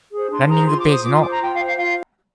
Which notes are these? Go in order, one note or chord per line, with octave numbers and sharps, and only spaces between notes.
G#4 C5
D4 C6
G#4 C5 A#5
F4 C6
D6
C5
D#6
F4 D6
C6
C5 D6
A#5
F4 G5
F5
C5
F5
F4 F5